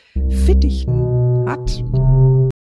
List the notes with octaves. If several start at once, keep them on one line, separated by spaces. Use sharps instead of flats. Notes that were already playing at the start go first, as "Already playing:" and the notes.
C2
B2
D#1
C3